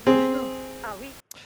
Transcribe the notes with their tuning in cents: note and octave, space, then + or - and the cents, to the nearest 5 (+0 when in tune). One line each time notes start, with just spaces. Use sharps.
C4 +0 G#4 +0